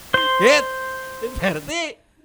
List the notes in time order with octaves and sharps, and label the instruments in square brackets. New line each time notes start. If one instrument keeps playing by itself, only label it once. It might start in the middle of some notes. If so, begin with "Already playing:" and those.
[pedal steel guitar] C5 C6